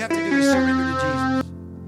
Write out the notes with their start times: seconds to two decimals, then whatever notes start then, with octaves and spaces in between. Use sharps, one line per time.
0.10 E4
0.31 C#4
0.53 C4